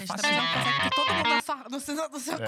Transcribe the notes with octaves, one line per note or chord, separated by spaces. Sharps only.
D4
E3
C2
C#3
F#2
C5
F#2
A#3